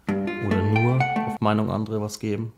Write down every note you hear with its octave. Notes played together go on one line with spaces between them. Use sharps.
G2
F4
A3
G5
F#5
A3